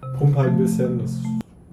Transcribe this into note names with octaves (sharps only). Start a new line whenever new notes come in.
C3
F3 A3
C3
A3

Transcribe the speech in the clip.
pumpe halt ein bisschen, das ist